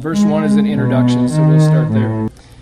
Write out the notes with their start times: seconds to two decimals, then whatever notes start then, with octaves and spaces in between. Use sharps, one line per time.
0.14 G#3
0.72 B2
1.32 D#3
1.91 A2